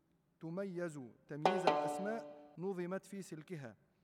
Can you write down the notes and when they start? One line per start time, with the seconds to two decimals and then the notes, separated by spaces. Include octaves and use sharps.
1.45 F#3
1.67 D3